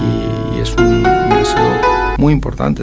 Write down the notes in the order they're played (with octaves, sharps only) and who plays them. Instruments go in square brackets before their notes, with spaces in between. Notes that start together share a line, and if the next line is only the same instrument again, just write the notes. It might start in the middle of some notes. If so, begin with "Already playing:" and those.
Already playing: [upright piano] A2
[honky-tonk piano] F4
F#4
G#4
A4
B4